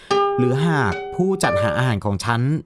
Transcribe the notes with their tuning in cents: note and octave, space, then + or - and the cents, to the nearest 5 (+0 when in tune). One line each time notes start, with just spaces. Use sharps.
G4 +40
F#5 +30
D5 +15